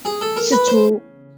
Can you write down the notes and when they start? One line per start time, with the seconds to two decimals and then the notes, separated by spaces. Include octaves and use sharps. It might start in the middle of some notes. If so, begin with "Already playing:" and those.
0.05 G#4
0.21 A4
0.36 A#4
0.52 B4
0.67 C5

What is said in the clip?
是主